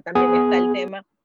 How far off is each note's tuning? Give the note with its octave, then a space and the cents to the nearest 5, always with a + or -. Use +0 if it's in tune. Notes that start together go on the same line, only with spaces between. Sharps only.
B3 +10 G#4 +0